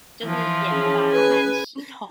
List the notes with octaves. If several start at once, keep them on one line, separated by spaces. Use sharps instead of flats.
E3 F3
C#4 G#4
B4 G#5